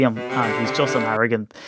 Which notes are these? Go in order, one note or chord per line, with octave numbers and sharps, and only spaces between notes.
B2
C3
D3
C3
D3